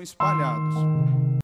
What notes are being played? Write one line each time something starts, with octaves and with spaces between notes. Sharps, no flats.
D#3 C6 E6
D#3
D#3
D#3
C3
D#3